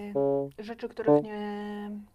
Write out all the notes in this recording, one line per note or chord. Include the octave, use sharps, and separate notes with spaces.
C#3
D3